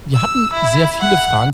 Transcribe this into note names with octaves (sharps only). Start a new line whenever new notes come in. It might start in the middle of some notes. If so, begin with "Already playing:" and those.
E6
E4
F#5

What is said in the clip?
Wir hatten sehr viele Fragen.